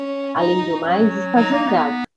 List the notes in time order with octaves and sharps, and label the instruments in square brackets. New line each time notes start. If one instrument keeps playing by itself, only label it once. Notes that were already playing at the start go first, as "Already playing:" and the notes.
Already playing: [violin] C#4
D#4
[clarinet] F#3 [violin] C#4
[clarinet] F#3 [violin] D#4
[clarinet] A#3
B3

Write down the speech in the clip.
Além do mais, está zangado